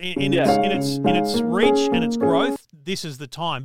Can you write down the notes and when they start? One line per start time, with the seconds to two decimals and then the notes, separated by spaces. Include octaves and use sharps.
0.16 C#3
0.45 G#3 D#4 C#5 F5
0.74 C#3
1.04 G#3 D#4 C#5 F5
1.34 A#3
1.63 C#4 G#4
1.92 A#3
2.21 C#4 G#4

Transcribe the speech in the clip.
In, in yeah. its in its in its reach and its growth, this is the time.